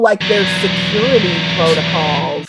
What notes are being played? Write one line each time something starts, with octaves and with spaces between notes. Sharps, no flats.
E2 F#3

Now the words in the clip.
like their security protocols